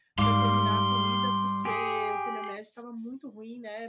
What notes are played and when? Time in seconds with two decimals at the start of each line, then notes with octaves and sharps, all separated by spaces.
0.18 G#2 G3 F5 C6 D6
1.65 G4 G#4